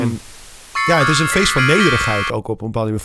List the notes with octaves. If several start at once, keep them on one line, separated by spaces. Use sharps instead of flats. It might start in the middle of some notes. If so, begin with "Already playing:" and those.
C#6 E6 A6 C7 C#7
D6 D#6 F6 F#6 G#6
B6
F6 G#6 C7 D7 D#7 F#7
D6 G6 A#6 B6 D#7 G7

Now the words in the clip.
En ja, het is een feest van nederigheid ook op een bepaalde manier.